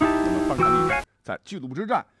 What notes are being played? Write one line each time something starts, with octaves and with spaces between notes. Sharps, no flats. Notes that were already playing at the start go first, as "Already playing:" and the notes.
D#4 E4 G4 A5
E3 F#4 G5 E6
F#4 C#5 F5 F#5 G#5